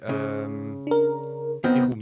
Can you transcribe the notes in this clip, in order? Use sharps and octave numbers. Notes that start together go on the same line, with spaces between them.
C#3
D4 A#4
D#3 F#3 B3 C4